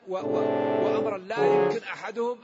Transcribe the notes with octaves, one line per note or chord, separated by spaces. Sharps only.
A2 C3 D4 G#4 A4
D3 F3 F#3 G#4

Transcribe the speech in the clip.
و و وأمرا لا يمكن أحدهم